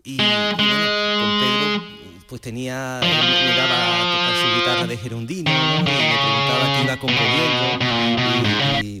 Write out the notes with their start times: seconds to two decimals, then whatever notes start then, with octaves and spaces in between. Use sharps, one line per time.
0.20 G#3
0.59 G#3
3.03 F3
3.12 D#3
3.21 F3
5.47 D#3
5.87 C#3
5.99 D#3
6.11 C#3
7.08 B2
7.16 C#3
7.25 B2
7.81 B2
7.91 A#2
8.18 B2
8.45 G#2
8.59 C#3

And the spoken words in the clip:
y, bueno, con Pedro pues tenía, él me daba a tocar su guitarra de gerundino, ¿no? Y me preguntaba qué iba componiendo y,